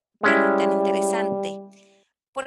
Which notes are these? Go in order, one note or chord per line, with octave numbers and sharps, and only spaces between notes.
G3 G#3 C#4 E4